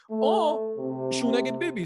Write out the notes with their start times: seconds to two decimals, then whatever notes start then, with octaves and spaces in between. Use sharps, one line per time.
0.10 A3
0.77 C3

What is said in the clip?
או שהוא נגד ביבי.